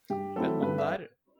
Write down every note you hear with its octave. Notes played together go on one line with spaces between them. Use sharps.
G2 G4
F#3 A3 C4 E4 A4
G2 B4
E5